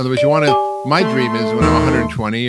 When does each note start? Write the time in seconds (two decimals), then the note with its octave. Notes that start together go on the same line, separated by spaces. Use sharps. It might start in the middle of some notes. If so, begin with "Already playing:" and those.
0.17 D5
0.47 G4 G#5 D6
1.00 A3 C6
1.61 D#2 D#3 E3 E6